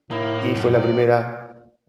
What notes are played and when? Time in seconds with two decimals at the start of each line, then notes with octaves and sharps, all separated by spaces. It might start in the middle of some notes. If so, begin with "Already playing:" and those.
0.11 A2 A#3 D#4 E4
0.54 F#2 B2
0.74 C3 D5